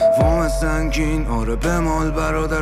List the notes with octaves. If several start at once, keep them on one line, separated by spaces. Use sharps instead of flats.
E5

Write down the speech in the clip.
وام سنگین آره بمال برادر.